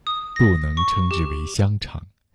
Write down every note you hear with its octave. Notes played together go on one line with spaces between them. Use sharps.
D#6
A#6
C#6
G4